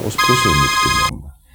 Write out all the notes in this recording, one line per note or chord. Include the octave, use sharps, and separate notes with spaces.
C6 D#6 G#6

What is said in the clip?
aus Brüssel mitgenommen?